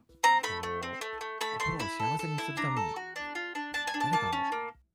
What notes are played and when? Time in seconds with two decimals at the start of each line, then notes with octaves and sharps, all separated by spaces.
0.23 C4 A#5
0.43 A3 B5
0.63 A3
0.83 C4
1.01 A3
1.21 A3
1.41 A3 B5
1.60 A3 C6
1.79 E4 B5
2.00 A4
2.19 A4
2.38 E4
2.57 D4 A#5
2.77 A4
2.96 F#4
3.16 D4
3.35 F4
3.55 D4
3.74 D4 A5
3.87 G#5
3.94 D4
4.00 A5
4.13 A#3 A5
4.33 C#4
4.52 A#3